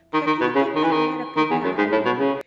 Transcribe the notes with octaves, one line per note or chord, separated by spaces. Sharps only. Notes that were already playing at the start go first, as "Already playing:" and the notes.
D#3
D#3
B2
C#3
D#3
E3
D#3
D#3
E2
F#2
G#2
A2
B2
C#3